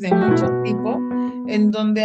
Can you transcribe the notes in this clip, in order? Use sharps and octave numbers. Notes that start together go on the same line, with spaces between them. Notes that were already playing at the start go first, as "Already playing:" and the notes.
A3 G4
F#4
B2 E4
B2 F#4
B3
B3
B3
B3
B3
B3